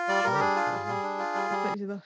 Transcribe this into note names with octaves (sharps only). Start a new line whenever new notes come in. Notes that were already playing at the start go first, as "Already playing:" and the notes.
Already playing: F4
G3 D5
G3 A#4
G4
D4 G#4
F4
G3
G3
D4
F4
G3
G3